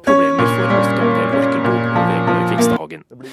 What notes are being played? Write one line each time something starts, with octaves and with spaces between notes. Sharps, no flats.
C#4 C#5
A#2
G3
A#3
C#4
A#2
F3
F3
A#3